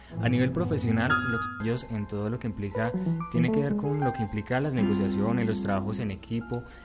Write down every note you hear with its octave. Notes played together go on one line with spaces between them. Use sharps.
F2 A2 E3
F#2 A2 B3
D#6 F6 G#6
B4
F#3
E3
D6
E3
A3
G#3
G#4
G5
G3 C4 F4